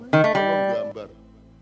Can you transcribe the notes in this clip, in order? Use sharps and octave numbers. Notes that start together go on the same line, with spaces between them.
D#3
A3
G3